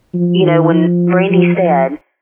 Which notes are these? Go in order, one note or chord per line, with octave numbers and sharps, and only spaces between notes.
F3
D#3
F3
F3
F3